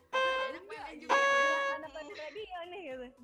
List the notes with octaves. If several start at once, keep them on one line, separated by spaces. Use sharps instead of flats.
C5
C#5